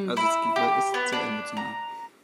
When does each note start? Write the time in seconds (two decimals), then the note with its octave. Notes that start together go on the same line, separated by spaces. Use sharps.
0.17 E4
0.56 G4
0.94 B3
1.12 D4
1.57 A#5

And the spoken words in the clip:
Mhm. Also es geht- war- ist sehr emotional.